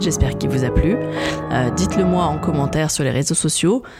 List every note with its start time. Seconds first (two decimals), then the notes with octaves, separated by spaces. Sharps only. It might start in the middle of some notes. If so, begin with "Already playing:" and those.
Already playing: G#1 G2 G#4
0.15 G#1
0.41 D#3 G#4
0.66 D#3 B4
0.91 D#3 D#5
1.16 D#2 C#5
1.41 D#3
1.66 E1
1.91 A#1 E5
2.17 G#2
2.41 A#1